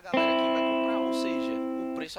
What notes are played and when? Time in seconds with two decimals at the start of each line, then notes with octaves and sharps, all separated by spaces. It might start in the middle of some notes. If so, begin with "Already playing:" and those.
0.14 C4 E4